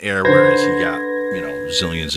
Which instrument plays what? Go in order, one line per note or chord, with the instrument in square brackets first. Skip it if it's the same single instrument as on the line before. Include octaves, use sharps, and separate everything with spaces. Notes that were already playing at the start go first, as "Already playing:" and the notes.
[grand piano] D3 C5 [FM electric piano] B4 G#6 A#6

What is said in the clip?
heir. Whereas he got you know zillions